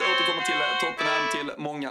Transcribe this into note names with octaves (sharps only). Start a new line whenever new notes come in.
C4 C5 C#5
F#4 C5
A3 E4 D5